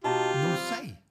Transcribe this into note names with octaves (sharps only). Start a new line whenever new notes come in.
B2 D#4 F4 G4 A5
G3 C4